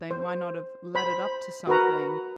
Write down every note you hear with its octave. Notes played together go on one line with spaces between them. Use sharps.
C5
C5 B5
F#4 A#4 B4 A#5